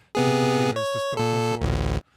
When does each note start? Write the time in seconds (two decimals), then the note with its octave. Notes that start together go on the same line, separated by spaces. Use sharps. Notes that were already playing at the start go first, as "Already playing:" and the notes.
0.15 C3 B3 G#4
0.76 C#5
1.17 A#2 A4
1.61 A1 D2